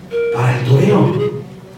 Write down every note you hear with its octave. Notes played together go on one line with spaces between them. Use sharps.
A#4
B4
D#4
F4
F#4
G#4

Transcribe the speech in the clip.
para el toreo.